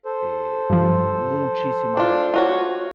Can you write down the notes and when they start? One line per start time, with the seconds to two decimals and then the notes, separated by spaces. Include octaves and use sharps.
0.05 A4 C5
0.70 G2 F3
1.97 D4 F4
2.34 F4 F#4 C#5